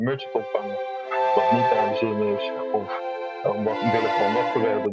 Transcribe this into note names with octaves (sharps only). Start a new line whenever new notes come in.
G4 C5 G5
G4 C5 E5 A5
C4 E4 A4 C5
F4 A4 C5 G5
D4 F4 B4 F5 A5
A3 C4 E4